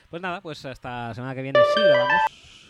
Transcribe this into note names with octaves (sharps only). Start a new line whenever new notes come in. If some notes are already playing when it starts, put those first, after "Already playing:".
D5
G6
B5
A5